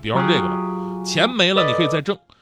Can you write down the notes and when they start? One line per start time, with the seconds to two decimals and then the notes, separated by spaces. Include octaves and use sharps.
0.15 F#3 F4 G4 G#4
1.56 A4 B4 D5 D#5